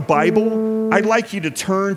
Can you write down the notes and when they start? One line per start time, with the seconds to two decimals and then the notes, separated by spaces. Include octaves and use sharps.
0.15 A3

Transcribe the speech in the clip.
Bible, I'd like you to turn